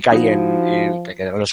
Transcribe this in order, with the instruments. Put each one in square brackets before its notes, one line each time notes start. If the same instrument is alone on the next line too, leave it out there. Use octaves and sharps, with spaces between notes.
[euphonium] F3 [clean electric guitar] D#4 E4 F#4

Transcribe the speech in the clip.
caí en, en- que, que eran los